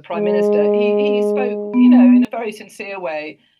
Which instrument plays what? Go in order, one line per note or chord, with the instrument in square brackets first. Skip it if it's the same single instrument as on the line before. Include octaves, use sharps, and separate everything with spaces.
[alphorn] G#3
[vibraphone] B3